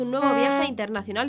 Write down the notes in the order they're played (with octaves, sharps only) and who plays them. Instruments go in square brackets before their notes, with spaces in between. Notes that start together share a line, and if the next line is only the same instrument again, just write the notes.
[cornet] C#4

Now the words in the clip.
un nuevo viaje internacional